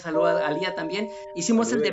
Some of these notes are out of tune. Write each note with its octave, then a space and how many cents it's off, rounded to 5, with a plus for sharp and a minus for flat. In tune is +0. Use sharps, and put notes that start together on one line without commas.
G4 +0 D5 +45 A#5 +0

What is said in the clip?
saludo a, Lía también, hicimos el de